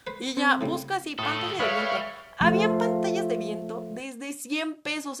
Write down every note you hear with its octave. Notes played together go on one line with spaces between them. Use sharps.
B4 C5
C4
A2 C#3 G3
A2 D#3 A3 A4 D#6
G3 G#3 A4 B4 C#5 E5 F5
F3 A3 F4